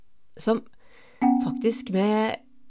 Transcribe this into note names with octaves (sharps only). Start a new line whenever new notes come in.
B3 C#4 F#5 G5